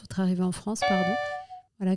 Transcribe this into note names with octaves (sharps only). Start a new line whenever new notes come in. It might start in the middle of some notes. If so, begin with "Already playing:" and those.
D5 F#5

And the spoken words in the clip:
votre arrivée en France, pardon? Voilà,